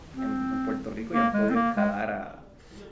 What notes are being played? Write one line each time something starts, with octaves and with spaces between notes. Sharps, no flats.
C4
A#3
G#3
C4
A#3
G#3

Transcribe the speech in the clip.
en, en, Puerto Rico y han podido escalar a,